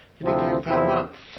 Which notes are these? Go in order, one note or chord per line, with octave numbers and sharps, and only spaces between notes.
D2 C3 F3 C4 E4
E2 C3 F3 C4 E4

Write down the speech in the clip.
اینه که این فرمان